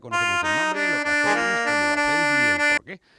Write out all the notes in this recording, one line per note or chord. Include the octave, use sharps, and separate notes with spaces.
F4
D#4
D4
D4
G#3
A#3
D4
D4
D4